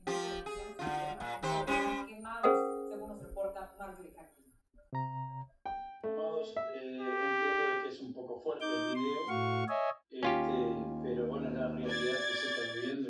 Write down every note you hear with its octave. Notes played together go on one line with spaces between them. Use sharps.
F3 F4 G4
G#4
D3 F4
A#2
D#3 G4 C5
G3 C#4 C5
C#4 G#4 A#4 C5 F#5 D#6
C3 A#5
G5
A3
E5
G4
D#4 D6 G6
C6
A2 F#4 F5 C#6
C#5 D#5 E5 G#5
D#2 C#4 F4 G4
D5 G#6 A6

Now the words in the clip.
Un grupo de cristianos estuvieron a punto de morir quemados, según nos reporta Marjorie aquí. Amados, eh, entiendo de que es un poco fuerte el video, este, pero bueno, es la realidad que se está viviendo.